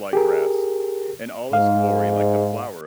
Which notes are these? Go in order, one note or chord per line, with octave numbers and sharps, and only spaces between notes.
G4 G#4 A#4
G#2 F5